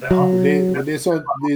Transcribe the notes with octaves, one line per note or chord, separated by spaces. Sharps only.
F#3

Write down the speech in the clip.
Det, han, och det, och det, är så, det,